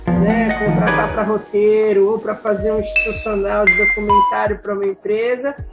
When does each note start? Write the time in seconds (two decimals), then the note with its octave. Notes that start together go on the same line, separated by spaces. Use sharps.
0.07 E2 F3
0.28 A3 F#5
0.49 D#5 F#5
0.66 D#3 F3
0.87 D#4 G4 G#4 B4 C#5 D5
2.47 D#5
2.96 E7
3.67 C7
4.10 B5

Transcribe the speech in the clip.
né, contratar para roteiro ou para fazer um institucional de documentário para uma empresa,